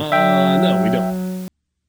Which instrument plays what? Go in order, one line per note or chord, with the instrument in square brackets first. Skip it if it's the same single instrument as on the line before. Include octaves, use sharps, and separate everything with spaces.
[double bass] F#3 [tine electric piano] E5 G5